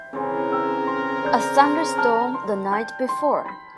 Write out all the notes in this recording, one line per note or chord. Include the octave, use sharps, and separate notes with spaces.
C#3 E3 C4 C#4 G#4 A#4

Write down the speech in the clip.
A thunderstorm the night before